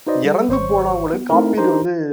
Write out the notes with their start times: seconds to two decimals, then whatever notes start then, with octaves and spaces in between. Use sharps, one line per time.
0.07 D#4 F#4 B4 C5 D5 D#5
0.23 G3 G#4
0.49 G#1 C5 C#5 C#6
1.13 B3
1.30 A3 C4 D#4 E4 A#4
1.57 D4 D#4 G4 A#4 C5 A#5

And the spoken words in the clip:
இறந்து போனவங்களுக்கு காப்பீடு வந்து